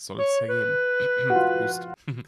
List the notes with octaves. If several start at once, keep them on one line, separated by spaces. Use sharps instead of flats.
C#5
B4
F#4
F4